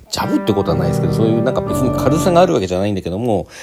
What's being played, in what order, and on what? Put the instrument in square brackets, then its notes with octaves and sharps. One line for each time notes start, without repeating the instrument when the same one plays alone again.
[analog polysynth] G3
[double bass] B2 D#3
F#1 D4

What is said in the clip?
ジャブってことはないですけど、そういうなんか別に軽さがあるわけじゃないんだけども、